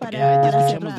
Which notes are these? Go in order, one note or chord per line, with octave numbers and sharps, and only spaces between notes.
C#3
C#3